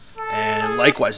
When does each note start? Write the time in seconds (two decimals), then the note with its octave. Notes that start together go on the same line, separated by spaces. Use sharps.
0.17 A4
0.62 G#4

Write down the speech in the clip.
And likewise,